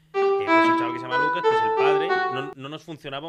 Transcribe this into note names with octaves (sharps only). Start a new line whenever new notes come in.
G4
E4
B4
A4
G4
F#4